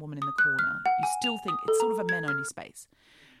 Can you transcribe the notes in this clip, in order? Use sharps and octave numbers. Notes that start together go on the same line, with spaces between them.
D#6
F#6
F6
F#5
G#5
F7
D#6
A4
A#5
G#6
F6